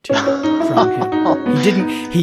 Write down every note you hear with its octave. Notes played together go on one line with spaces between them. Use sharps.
C#4
C#4
D#4
E4
F#4
F#4
D#4
C#4
B3
D#4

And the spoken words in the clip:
to from him. he didn't. He